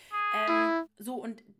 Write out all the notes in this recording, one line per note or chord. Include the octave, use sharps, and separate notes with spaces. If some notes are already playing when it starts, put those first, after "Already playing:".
G#4
E4